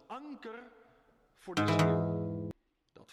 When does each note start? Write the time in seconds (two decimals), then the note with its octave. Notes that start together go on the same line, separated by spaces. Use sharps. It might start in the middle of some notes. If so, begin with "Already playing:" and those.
1.57 G#2
1.68 E3
1.79 E2